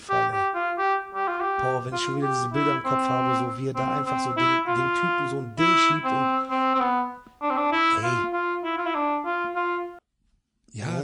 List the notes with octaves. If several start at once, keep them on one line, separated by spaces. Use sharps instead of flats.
G4
G4
F4
G4
G4
F4
G4
F4
G4
E4
C4
C4
C4
E4
F4
E4
C4
C4
C4
B3
D4
C4
D4
E4
F4
F4
E4
F4
E4
D4
F4
F4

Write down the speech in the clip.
Fall, ey. Boah, wenn ich schon wieder diese Bilder im Kopf habe, so wie er da einfach so dem, dem Typen so ein Ding schiebt und ey, Ja,